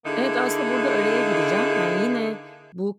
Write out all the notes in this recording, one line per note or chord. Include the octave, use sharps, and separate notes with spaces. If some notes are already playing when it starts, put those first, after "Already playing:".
D3 A#3 D#4 E4 G#4